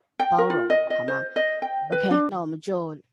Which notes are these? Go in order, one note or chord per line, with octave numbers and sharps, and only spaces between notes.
G5
A#4
F4
D#5
D#5
C5
D#5
G5
B4
D4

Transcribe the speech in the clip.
包容，好吗？OK，那我们就